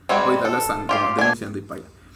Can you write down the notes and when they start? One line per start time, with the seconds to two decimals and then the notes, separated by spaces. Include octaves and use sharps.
0.09 G3 G#3 C4 F#4
0.45 A4
0.89 F4 G4 F5
1.18 D4 G#5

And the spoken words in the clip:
Ahorita lo están como denunciando y para allá.